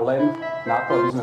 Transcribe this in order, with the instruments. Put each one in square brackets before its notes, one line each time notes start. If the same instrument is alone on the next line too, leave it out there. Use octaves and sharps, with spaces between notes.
[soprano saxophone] E4
E5
[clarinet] C5
[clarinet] F4 [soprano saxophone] C5